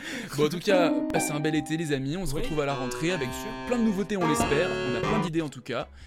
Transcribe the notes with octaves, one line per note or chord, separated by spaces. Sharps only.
C4 D4 D#4
G5
G4
B2
C3
C3 A#3 G#4 A#4
D1 F#3 A3 F5
G#2 D#3 B3 G4 C5